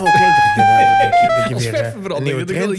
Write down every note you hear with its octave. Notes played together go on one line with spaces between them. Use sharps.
G#5
G5
F5
E5